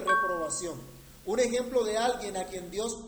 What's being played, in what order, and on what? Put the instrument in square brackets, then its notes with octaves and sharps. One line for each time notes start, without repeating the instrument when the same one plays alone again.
[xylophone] C#6 G6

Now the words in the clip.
reprobación, un ejemplo de alguien a quien Dios